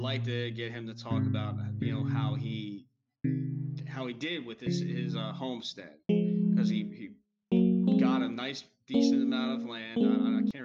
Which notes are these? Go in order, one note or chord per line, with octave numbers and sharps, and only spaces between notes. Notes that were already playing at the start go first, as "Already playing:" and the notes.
Already playing: A#2
G#2 C3
A#2 C#3
C3 D#3
C#3 F3
F3 G#3
F#3 A#3
G#3 C4
A#3 C#4
A#3
G#3 C4